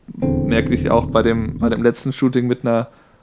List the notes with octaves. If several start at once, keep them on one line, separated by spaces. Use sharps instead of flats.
D#1 E2 D3 C4